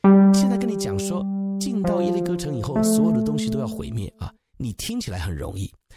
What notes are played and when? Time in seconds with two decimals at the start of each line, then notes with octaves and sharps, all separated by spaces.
0.04 G3
1.84 F3
2.76 A3